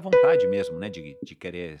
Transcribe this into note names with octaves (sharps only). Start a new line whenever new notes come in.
B4